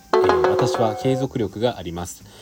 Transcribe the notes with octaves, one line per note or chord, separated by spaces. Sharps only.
A3 F#4
F#3
G#3
F#3 C5
E3
F#3 F#5
C5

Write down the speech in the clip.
えー、私は継続力があります。